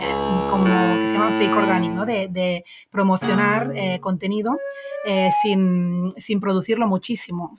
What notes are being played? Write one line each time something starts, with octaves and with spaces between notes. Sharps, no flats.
C#2
A2
C#3 A#3 G#4 F#5
C#5
D5
G#5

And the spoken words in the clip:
como que se llaman fake organic, ¿no? De, promocionar contenido sin, sin, producirlo muchísimo.